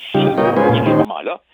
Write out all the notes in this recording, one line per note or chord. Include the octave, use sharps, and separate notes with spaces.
C#3 G3 D#4 F4 G4
B3 F4 A#4 C#5 D#5 G5
G#3 C#4 F4 B4 C5 G#5
A#2 F4
D#3 C#4 D#4 G4 C5